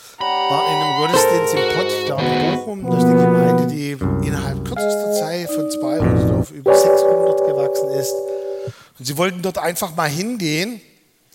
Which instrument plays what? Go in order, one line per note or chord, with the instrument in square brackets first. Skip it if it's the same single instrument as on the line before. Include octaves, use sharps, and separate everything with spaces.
[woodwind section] G3 C#4 G4 [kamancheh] F#5 A#5 [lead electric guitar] B5
[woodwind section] G#2 [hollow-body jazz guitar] A4 C5 [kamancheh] A#4
[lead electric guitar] F#4
[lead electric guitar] D#3 B3 [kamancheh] F#4 B4
[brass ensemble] B2 F3 A#3 B3
[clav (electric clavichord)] C2 F#2
[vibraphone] G#3 G#4 D#5 [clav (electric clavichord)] F5
[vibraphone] C5 G5
D#4 D5
[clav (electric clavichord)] A1 F2 B2
[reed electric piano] G4 B4 C#5 D5 G#5